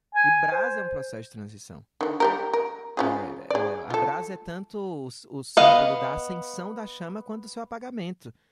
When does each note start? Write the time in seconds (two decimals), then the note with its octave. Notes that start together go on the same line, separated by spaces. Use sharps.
0.15 G#5
0.52 C5
2.01 D3 D#3
2.20 G3 G4 A#4
2.53 A#4
2.97 C#4 F4 G#4
3.50 G#4 D5
3.90 F4 A4
5.57 B3 D#5 F5